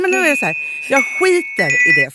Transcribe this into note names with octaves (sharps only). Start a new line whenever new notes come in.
E7
D#7
C#7
B6
D#7
C#7
B6